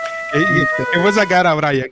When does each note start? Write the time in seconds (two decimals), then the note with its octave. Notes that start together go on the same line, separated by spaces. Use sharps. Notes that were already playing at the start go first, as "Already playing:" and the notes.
Already playing: E5
0.32 D#5
0.73 B4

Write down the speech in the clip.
¿Qué, qué- qué fue esa cara, Brian?